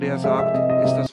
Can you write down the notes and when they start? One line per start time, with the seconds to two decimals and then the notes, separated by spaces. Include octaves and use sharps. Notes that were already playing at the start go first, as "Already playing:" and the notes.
Already playing: C3 F3
0.24 G#3 E5
0.38 E5
0.54 C3 D#5
0.70 D#5
0.84 C3 E5